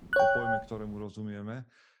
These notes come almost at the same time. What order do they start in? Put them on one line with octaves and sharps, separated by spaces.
F#6 C#5 G5